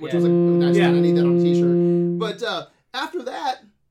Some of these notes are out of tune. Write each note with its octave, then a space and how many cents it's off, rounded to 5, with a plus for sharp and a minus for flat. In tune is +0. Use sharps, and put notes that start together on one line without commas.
F3 -15